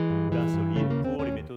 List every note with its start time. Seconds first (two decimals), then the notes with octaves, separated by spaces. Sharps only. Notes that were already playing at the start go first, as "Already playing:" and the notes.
Already playing: E3 G#3
0.10 G2
0.32 E3
0.54 G2
0.76 C#3 A3
0.90 A#3
0.97 D#2
1.05 C4
1.19 D#2 C#4